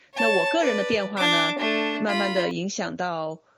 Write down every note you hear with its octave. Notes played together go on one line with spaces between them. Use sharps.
C#5 A5
B4 D5
D4 D6
A3 D4
F4 B5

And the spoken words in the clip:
那我个人的变化呢，慢慢的影响到。